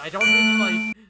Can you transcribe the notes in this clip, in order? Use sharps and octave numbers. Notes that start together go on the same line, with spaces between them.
A3 F#6 D7